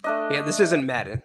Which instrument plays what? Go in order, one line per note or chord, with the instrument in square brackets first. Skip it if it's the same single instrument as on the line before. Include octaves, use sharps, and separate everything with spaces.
[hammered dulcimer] A3 D4 D#5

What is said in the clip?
Yeah, this isn't Madden.